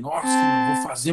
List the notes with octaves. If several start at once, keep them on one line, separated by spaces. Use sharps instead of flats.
C4 A5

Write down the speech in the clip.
nossa, eu vou fazer,